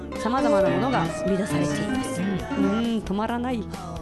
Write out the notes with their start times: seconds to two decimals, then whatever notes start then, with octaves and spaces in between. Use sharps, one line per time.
0.12 C5
0.38 D4
0.66 C3
0.93 E3
1.09 D#5
1.50 D3
1.70 G#3
1.88 C4
2.05 C5
2.22 F#4
2.50 C#4
2.63 G3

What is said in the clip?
さまざまなものが生み出されています。うん。うーん止まらない。